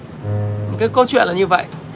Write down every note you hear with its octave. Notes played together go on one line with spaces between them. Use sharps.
G#2